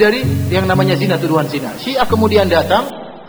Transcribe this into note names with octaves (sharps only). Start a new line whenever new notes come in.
F#2 A#2 C#3
C#3
F#2